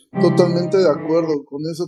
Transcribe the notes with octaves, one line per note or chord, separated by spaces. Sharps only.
C#3 F3 G3 G#3 E4 G4
G3 D#4
D3 E3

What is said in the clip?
totalmente de acuerdo con eso.